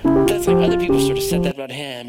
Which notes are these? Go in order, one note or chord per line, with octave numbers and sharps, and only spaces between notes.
C#3 E4
G4
F4
F3 G4
F4
C#3 G4
F3